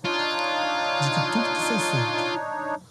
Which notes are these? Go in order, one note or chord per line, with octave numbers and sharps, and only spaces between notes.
D4 D#4 F4 C#5